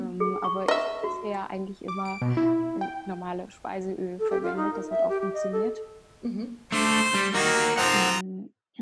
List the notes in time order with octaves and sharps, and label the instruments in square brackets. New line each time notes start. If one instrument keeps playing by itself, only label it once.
[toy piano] G#4
C#6
[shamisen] D#5 E5
[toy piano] F#4
[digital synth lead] D6
D7
B2
E4
G5
[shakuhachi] A4
G4
F4
D#4
A#4
E5
G4
G4
D#5
A4
[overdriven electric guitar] A3 D4 [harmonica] C5
[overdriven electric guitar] G3
[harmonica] D#3 F#4 [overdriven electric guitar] A#3 D#4
[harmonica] F3 C4 A#5 [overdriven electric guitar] C5 F#5